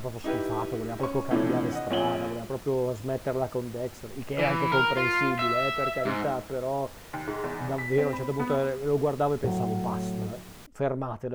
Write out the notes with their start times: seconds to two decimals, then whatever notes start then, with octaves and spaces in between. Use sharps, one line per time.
0.24 D#4 E4 G4 B4
1.00 C#4 C#6
1.31 A2 C3 E3 F3 C#4 D4
1.72 D#5 F#5
1.90 A#1 F2 C#5 G#5 F#7 G7
4.39 E3
4.72 A#4
4.97 F4
5.39 E5
6.05 G#2
7.13 D#2
7.27 G#2
7.44 E2
7.78 B6
7.98 C4
8.13 B5
8.40 B3
9.44 A2 F#3